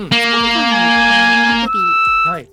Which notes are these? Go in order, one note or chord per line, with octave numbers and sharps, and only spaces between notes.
A#3
G#5
E6